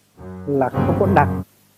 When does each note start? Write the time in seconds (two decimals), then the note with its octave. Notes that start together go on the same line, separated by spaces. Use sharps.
0.18 F#2
0.73 G1 D#2 C#3 F#3 G3 C4
1.03 F#2 A#2 C#3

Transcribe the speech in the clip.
là không có đặt